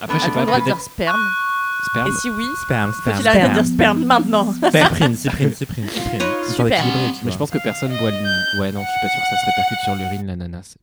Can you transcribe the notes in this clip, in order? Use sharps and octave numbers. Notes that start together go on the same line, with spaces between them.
A3 B3 D4
C#3 B4
C#6 F#6
F3 B3
F4 F5
D#4 B4 C#5 D#5
G3 C4 C#4 F#5 C#6
F5
D#5
G6
F#5